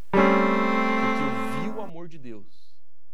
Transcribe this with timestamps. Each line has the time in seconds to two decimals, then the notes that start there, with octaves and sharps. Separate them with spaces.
0.13 G3 A3 C4 C#4